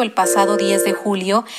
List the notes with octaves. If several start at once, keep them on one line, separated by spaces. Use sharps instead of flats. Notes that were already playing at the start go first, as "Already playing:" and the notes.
F4 A#4 C5 D5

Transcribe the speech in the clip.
el pasado 10 de julio